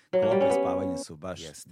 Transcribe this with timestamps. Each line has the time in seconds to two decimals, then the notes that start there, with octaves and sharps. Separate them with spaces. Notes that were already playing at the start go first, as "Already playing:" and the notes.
0.13 F#3
0.22 A#3
0.31 G3
0.41 C#4
0.50 B3